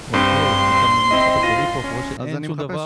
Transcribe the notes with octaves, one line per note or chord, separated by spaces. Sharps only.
G2 C4 C6
C4 E4 D#5
F4 A#6 D#7
C#4